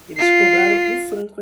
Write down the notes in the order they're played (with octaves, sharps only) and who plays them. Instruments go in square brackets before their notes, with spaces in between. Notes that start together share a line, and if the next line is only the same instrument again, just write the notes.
[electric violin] F4 C7